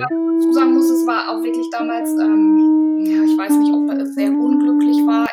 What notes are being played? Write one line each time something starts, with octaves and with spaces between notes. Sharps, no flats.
E4
D#4
E4
D#4
D4
C#4
C#4
D4